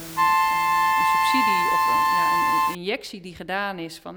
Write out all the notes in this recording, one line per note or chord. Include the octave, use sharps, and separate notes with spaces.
A5 C6